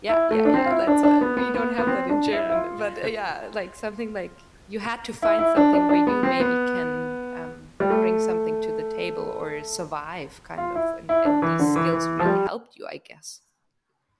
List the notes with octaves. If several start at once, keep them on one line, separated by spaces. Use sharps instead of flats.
E4
A3
D4
C4
F4
E4
D4
D4
B3
B3
B3
B3
C4
D4
E4
E4
F4
E4
E4
D4
D4
D4
B3
C4
B3
G3
A3
F4
E4
E4
D4
E3
D3
E3
E3
F3
G3